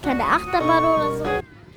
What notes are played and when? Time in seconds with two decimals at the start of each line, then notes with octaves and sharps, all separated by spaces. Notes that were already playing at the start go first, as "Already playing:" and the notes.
0.03 D1 C#2 A2 F#4 D5
0.22 D#6
0.46 F#4
0.60 B2 D#4 A4 D#5 C#6
0.96 B2 G3 A#4
1.25 D1 B1 G2 F#4 G#4 B4 C#5 F#5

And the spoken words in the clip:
keine Achterbahn oder so.